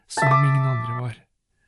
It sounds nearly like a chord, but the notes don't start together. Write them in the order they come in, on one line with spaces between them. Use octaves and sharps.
A5 E5 D#6 D6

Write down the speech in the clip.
som om ingen andre var.